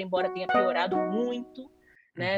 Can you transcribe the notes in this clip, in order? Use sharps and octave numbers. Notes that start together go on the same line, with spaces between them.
F#4
F#5
B3 D#5
D#4 F#4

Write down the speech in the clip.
embora tenha piorado muito né,